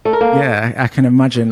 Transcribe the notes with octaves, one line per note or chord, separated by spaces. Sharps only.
A3
A#4
A#3